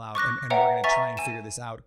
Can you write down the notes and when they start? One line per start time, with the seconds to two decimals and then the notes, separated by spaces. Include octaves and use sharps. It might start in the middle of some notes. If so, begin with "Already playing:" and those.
0.15 C#6 D6 F#6 A#6
0.50 B4 C#5 E5 F#5 G5 A#5
0.84 E5 G#5 A#5 C#6 A6 B6
1.17 G#5 D#7 E7